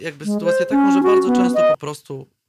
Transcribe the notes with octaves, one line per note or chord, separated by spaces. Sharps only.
G#3
C5
C#4
F#4
B3
D#5